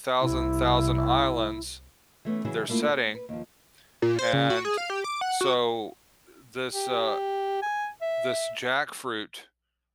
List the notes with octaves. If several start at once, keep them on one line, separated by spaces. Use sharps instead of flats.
C2 C3 E4
E3 A3 B3 C#4
C#3 E3 F#3 E4 F#4 G#4
G3 A3 A#3 E4 F4
C#4
B4
D#2 F3
A#2
C5
C#3
F#4
G#4
F5
G4
D6
F#5
F#4
G4
G#5
E5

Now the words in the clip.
thousand thousand islands. They're setting, and so this uh, this jackfruit